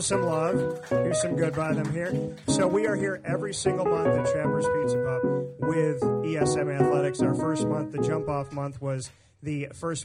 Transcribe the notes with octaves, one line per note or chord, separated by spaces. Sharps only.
B2 B3 B4
D#3 F#3 B3
B2 B3 C#5
D#5
C#3 B3
C#3 G#3 C#4
D#3 G#3 B3
D#3 G#3 C#4 D#4
C#3 G#3 B3
D#3 B3
D#3 B3 F#4
G#4
G#4
B2 B3 C#5
B4
C#5
D#3 G#3 B3 B4
B4
B2 B3
C#3 F#3 B3
D#3 B3 B4
B2 G#3 B3 G#4
D#3 B3 F#4
D#3 B3 F#4
B2 F#3 C#4 D#4
D#4
B2 G#3 B3
B2 F#3 B3 G#4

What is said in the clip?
some love? Here's some good by them here. So we are here every single month at Trapper's Pizza Pub with ESM Athletics. Our first month, the jump off month, was the first